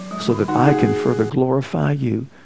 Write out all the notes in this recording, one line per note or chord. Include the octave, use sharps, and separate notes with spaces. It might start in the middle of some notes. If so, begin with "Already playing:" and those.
Already playing: F#3
G#3
D3
D#4 F#4
A#3 G#4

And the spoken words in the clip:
so that I can further glorify you.